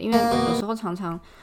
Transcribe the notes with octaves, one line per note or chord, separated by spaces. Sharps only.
A#3
B2